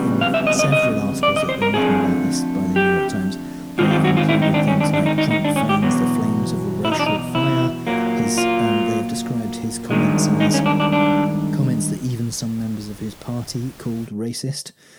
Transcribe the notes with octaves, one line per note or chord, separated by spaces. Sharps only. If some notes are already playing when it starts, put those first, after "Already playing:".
Already playing: F2 C#3 G3 B3
F5
E5
D#5
D#5
D#5
D5
D#5
C5
A#4
D3 F3 A3 C4 G#4
G4
G#2 D#3 C4 F4
F4
F#4
F4
E4
D#4
D4
C#4
D4
D4
D#4
D#4
D#4
D4
C#4
G4
E2 B2 F#3
E4
D#4
D4
D#4
E4
A#2 F#3 A#3
F4
G2 D#3 G#3
D#4
C#4
D4
D4
D4